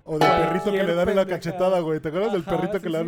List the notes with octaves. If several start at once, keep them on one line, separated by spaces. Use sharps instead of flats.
G4 A4 D5 E5 F#5 G#5